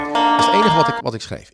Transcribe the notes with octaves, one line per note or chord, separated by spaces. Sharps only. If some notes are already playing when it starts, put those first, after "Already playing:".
Already playing: D3
A#3
A#3
A#3